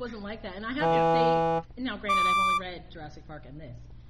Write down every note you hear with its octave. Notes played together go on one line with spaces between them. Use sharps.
E3
D6